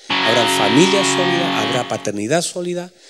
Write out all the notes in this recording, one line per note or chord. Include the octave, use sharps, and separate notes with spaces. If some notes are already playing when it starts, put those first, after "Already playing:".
C#3 F#3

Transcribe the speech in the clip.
habrán familias sólidas, habrá paternidad sólida,